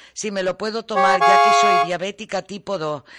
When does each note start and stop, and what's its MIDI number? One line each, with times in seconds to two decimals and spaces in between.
0.96 1.16 67
0.96 1.16 73
1.21 1.82 68
1.21 1.82 77
1.21 1.82 80
1.21 1.82 85